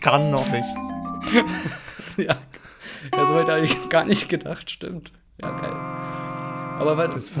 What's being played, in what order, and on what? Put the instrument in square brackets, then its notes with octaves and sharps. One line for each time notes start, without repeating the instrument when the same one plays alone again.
[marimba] D5
G#3
B3
G5
D#2
C4
F3
D6
D#4
A#5
F2
[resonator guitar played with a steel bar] F#4
[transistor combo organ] C3 D#3 F3 C5 D6